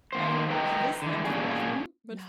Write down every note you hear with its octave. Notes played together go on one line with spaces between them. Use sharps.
D#3 A#3 C5
A4 B4 D#5 G5 A#5
D3 E3
A#2 C#4 D4 G#4